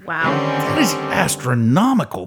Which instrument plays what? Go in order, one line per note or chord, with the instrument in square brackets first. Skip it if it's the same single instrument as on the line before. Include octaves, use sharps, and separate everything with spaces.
[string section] D3 D#3 G3 C4 C#4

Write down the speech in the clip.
Wow. that is astronomical.